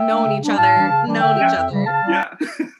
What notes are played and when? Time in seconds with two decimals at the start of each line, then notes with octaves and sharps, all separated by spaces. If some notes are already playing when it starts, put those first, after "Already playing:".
Already playing: E5 G5
0.08 A3 D4
0.24 C#3
0.41 G3 D4
0.57 A2 F5 A5
0.73 E3 G3 D4
0.89 C#3
1.05 E3 G3 D4
1.20 D3 E5 G5
1.37 C#4
1.42 F3
1.53 F2
1.70 C#3 G3
1.85 C#3 F5 A5
2.01 G3 C#4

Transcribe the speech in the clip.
known each other, known each other Yeah.